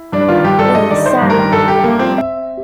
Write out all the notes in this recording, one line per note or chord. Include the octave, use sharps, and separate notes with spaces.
G2 D4
D#3 F4
G2 G4
G2 A4
G2 D#5
D#3 D5
D#3 C5
G2
A#4
D#3
G2 A4
G2 G4
G2 A#3
F3 C4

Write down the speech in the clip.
了一下。